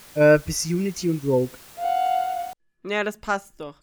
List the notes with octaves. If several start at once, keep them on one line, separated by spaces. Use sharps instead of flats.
F5 F#5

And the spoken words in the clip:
Äh, bis Unity und Rogue. Ja, das passt doch.